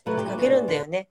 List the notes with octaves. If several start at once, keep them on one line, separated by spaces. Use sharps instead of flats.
C3 F#3 A3 B4
G4
F#4
C3 E3 B3 D4
D3